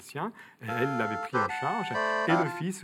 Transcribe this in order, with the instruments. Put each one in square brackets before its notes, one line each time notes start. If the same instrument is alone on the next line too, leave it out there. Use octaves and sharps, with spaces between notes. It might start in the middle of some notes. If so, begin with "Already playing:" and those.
[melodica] A4 F5
G4 A4 B4 C5
F#5 A5
A3 C5 D5 B5
C4 D4 E4 F5
F4 A5